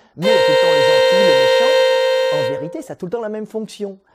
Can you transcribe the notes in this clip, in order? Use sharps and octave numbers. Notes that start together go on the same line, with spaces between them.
A#4 C5